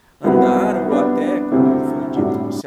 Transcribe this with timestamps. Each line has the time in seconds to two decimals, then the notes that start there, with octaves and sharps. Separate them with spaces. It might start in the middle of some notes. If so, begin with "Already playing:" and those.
0.24 C2 C3 F#3 B3
0.88 G3 B3 D4
1.52 D2 C3 G3 C4 E4
2.15 A2 G3 D4 F#4